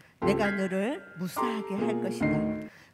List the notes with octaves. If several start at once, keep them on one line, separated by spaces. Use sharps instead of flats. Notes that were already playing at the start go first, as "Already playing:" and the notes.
C#2 C4 F4 G4 A4 C6
F6 G6 G#6 B6 C7
G4 A4 A#5 C6 D6
B2 A#3 F4 G#4
D2 A2 D#3 D#5 C7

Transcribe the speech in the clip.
내가 너를 무사하게 할 것이다.